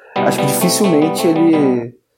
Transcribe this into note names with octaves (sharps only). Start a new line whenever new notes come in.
C2 B2 G3 B3
G3 B3
A3 C4
A3 C4
G3 B3
A3 C4
G3 B3
C2 B2 G3 B3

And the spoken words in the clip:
acho que dificilmente ele